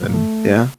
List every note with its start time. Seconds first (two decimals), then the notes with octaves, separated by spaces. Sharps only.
0.03 B2
0.08 A#2
0.14 A3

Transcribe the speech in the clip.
And Yeah.